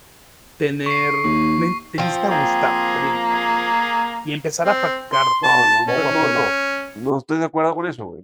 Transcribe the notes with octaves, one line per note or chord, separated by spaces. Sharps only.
C#6 C7
D#2 C#6
F3 C4
A#3 G#4
G#4
C4
C6
A5
C#4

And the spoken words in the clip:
tener, ne- te necesita gustar salir en cámara y empezar a practicar No, no, poco no, a no, poco. no. No estoy de acuerdo con eso, güey.